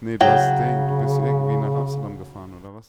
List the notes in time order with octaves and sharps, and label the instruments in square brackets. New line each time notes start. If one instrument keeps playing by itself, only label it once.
[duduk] C#3 [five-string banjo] F#3 G5